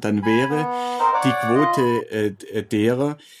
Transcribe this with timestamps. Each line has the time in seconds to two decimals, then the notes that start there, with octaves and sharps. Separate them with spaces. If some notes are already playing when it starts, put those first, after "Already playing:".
0.23 G#5 B5
0.50 B3
0.99 C4 D#4 A#4 C5
1.14 C#5 D5 F#5 D6
1.55 F4 D#5
1.75 B5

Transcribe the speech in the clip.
dann wäre die Quote äh, derer,